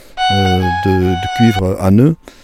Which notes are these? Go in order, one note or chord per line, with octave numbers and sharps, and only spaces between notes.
F#5
G#5
F#5